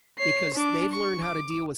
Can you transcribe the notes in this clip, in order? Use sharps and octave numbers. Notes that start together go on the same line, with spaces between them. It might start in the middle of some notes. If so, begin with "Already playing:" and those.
C#5 C7
D4 D6
C#6
D6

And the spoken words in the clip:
because they've learned how to deal with